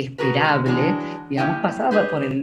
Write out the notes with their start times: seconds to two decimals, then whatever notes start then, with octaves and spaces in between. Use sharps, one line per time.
0.18 F#4 G#4 A#4 B4
0.44 G#3 C#4
0.66 E3 F#3 G#3 D4
1.37 A#3 C#4 E4 G4 D#5 G5
1.91 G4 G#4 B4 C5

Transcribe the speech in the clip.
esperable, digamos, pasaba por el